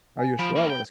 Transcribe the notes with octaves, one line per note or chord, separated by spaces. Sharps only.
G#5
F3 B5 D7
A#3 C#4
G5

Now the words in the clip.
à Yoshua, voilà ce